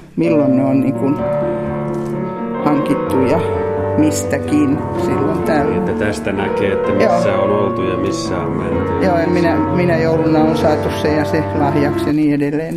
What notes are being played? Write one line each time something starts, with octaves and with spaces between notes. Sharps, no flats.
A#2 D5
A#2
A#2
F#3
D2 D5
F3
D2
F3
F#3
A#3
C5
D#3 C#5
C5
F#3
B4
G2 A#4
A4
G2 A4
A4
G2
G2
B3
B3
B2 F#4
C#2
F#3 F4
F#4
F#3
D#2 A4
D#2
D#2
A3
F#3 A#4
B4
F#3 A#4
B4
A#2 C5
D5
A#2 C#5
C#5
F3 C#5
A#2
E3
E3
D2
G#3
B4
F#2 A#4
D#3
D#3
F#2
C#3
D#2
E3 B4
A#4
D#2
A4
G2 E4
G2
G2
G2
C#2 F4
E4
C#2 F4
E4